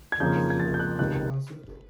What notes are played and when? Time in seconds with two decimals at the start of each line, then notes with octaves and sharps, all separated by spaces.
0.12 G#6
0.20 F2 C#3 F3 A#3 G6
0.50 G#6
0.60 A6
0.74 G6
0.79 F#6
0.99 C#2 C3 D#3 F#6